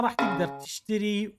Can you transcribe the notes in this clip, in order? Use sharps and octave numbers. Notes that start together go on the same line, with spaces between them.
C#3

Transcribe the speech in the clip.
راح تقدر تشتري